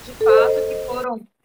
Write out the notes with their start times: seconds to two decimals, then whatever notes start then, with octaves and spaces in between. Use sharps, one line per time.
0.21 A4
0.29 C5
0.37 D#5